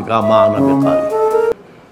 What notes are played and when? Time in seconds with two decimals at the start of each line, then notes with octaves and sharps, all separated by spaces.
0.22 E5
0.56 C#3
0.83 D#5
1.11 A4
1.31 A#4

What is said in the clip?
کہا، ماں آنا بےقاری